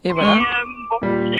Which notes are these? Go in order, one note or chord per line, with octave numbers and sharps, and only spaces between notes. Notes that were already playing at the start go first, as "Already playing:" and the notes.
C6
C#6
D6
A#2 G3